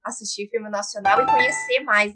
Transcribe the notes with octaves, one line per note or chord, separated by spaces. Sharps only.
G5
E6
A5
B6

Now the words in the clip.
assistir filme nacional e conhecer mais